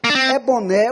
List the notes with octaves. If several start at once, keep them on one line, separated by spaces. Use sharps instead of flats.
A#3
D4
C4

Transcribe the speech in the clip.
É boné.